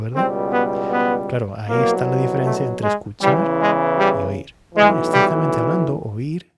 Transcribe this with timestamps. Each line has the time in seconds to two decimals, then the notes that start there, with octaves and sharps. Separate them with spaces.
0.15 C#2 B2 G3 C4
0.52 B3
0.91 B3
1.68 C2 B2 F#3 A#3
2.44 A3
2.83 G#3
3.21 E2 C#3 E3 G3
3.59 G#3
3.97 G3
4.75 B1 A2 E3 G#3
5.14 G3